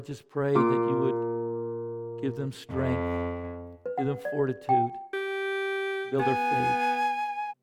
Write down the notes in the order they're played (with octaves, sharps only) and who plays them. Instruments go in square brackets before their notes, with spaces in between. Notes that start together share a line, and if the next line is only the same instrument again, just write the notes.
[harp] A#2 F4 D6
[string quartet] F2
[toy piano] B4
F#5
D5
G5
[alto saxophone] G4
[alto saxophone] B3 [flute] G#5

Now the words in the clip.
just pray that you would give them strength, give them fortitude, build their faith.